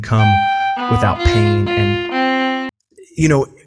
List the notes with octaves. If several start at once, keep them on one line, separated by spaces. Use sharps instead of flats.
G5
B3
F4
F4
C4